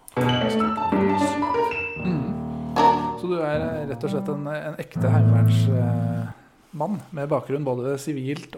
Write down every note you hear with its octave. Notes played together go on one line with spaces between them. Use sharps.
B2
F#7
A3
E6
A5
G2
A5
D4
B5
A#4
E7
D#2 A#2
F#3 D4 A#4
D#2 A#2 B3
A#2
G3
A2 E3 F#3 B3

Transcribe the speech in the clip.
HV-distrikt 07. Så du er eh, rett og slett en, en ekte heimevernsmann med bakgrunn både sivilt